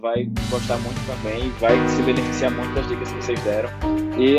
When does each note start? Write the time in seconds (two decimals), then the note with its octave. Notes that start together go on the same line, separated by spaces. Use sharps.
0.16 A#2 G3 A3 B3
1.69 D#3 B3 F#4
3.83 D#4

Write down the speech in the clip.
vai gostar muito também, vai se beneficiar muito das dicas que vocês deram. E